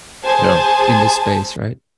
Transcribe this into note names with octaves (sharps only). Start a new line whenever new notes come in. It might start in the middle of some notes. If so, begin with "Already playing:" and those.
G#4 C5 G#5 A5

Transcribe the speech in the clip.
yeah. in this space right?